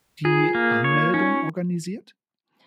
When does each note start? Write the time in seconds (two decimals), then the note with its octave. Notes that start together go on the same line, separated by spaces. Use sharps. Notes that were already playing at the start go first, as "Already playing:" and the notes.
0.25 F4 G#4
0.55 A#3
0.84 C#5
1.14 C#4 D#4